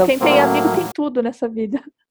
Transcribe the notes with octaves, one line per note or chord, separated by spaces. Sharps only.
A2 F#3 A#3 C4
C4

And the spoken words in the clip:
Do... Quem tem amigo tem tudo nessa vida.